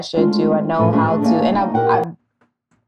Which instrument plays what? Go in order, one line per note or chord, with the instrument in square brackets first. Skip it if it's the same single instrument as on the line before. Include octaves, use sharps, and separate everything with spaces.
[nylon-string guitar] G#3 A3 C4 D4 F4
F#2 A2 F3 A4 B4 G#5
A3 D4 G#4 C#5 D#5 E5
A3 A#3 D5 F5 G#5
D#4
G4 A#4 D#5 F#5 G5